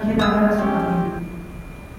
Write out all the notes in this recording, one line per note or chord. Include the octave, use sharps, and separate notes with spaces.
B3 F5 F#5 D#6 E6
C4 C#4 G4 C#5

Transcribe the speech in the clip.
quien agarra su camino.